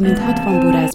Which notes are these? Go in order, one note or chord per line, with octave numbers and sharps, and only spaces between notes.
G#2 B3
E2 C3 A#3 A5
C4 G#5
A2 A#4 G#5